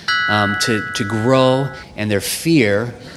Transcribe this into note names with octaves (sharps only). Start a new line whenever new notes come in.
E6 F#6 G#6 B6 F#7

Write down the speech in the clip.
um, to, to grow in their fear